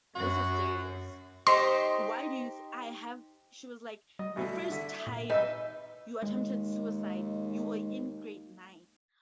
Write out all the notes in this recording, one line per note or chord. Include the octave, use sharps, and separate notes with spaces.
F#2 F#4
D#4 G4 C5 C6
G3 D#5
D2 B2 D3 E5
D3
A#2
G#1 D#4 B4 E5 E6
D#2 G#3